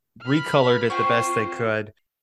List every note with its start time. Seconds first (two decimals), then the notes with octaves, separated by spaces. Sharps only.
0.22 B5 F6
0.90 C4 F4 F#4 C5 C#5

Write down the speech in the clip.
recolored it the best they could.